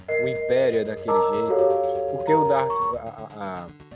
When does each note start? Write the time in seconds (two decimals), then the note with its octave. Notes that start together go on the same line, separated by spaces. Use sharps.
0.08 A#4 D#5 C7
1.08 A#4 D#5 A5 A#5 D6 E6
1.48 F#4 G4 A4 C#5 F5
2.27 A#4 A#5
2.70 C#6